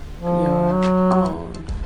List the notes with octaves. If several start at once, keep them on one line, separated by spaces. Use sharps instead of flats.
F3
F#3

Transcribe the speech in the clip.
your own.